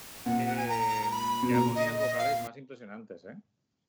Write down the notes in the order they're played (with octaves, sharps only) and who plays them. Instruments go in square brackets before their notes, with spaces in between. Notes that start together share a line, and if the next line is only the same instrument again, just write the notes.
[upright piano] A#2 [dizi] F#5
[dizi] F#5
G#5
A#5
A#5
B5
[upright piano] B2
[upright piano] A#2 [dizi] A#5
[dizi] D#5
D#5
F5